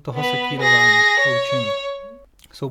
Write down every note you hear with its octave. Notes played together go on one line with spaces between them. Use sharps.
B3 B4
G#4 A#6
C#5